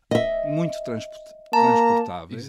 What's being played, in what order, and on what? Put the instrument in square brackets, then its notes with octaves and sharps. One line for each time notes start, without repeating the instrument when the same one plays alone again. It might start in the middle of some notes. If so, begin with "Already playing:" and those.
[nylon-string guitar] D#5 E5
[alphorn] A#3 [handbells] A5 [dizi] A#5